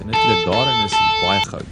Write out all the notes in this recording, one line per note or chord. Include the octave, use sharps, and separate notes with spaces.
A4
A4
A4